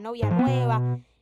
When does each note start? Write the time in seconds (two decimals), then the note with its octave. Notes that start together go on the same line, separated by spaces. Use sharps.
0.22 G#2
0.31 F3
0.39 B3
0.47 B2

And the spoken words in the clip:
novia nueva.